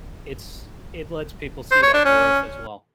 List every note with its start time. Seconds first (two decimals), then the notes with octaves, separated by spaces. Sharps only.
1.71 C5
1.82 C#5
1.94 D4
2.05 C#4